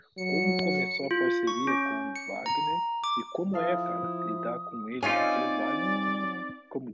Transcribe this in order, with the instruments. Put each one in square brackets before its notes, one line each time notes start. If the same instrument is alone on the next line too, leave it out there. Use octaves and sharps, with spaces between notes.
[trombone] F#3 [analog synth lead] C#7
[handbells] F4
C#6
C#4
C#7
A#5
D6
[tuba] F3 [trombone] E4 [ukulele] A4 F5 [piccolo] D#6
[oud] C4 D#4 F5 [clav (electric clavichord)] C#4 F4 [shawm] D5 [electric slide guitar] G#5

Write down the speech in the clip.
como começou a parceria com o Wagner e como é, cara, lidar com ele? Porque o Wagner, como